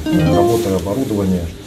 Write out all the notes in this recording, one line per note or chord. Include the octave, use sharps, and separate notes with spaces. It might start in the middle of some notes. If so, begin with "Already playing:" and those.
D#4
F3
D#3
C4
F4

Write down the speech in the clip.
э, работа оборудования